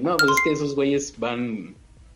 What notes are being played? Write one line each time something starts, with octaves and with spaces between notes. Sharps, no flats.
F6
C6
C7